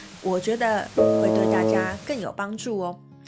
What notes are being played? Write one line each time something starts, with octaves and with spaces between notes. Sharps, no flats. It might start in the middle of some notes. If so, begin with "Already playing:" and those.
A2 A4 C#5 D#5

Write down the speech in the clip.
我觉得会对大家更有帮助哦。